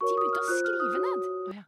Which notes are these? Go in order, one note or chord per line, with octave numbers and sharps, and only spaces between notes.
F#4 A#4 C#5 C#6
D#6
F6
F4 C5 F#6
F6
D#6
F#4 C#5